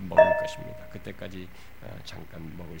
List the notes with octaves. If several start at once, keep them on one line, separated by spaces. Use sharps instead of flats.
D#5 A#5